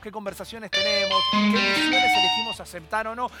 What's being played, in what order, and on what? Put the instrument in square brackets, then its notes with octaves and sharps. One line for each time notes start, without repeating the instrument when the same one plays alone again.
[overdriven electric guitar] D5
C6
G#3
G3
D#4
F#5
A#5